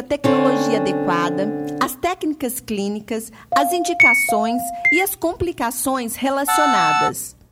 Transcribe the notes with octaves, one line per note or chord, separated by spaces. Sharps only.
D3 C4 C#4
F5
C#7
F5
C7
F#5 A5 E6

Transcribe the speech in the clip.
a tecnologia adequada, as técnicas clínicas, as indicações e as complicações relacionadas.